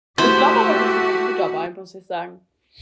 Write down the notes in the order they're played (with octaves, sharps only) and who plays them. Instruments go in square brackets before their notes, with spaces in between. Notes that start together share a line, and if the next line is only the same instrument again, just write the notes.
[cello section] A3 G4 [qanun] E4 B5 [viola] F#4 [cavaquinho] C5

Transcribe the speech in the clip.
Ich glaube aber, wir sind ganz gut dabei, muss ich sagen.